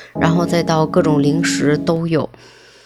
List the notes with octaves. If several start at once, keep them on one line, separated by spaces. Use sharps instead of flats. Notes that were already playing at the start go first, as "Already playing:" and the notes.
F#2 E3 G#3 C#4
F#2 E3 G#3 C#4
E3 G#3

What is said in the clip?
然后再到各种零食都有。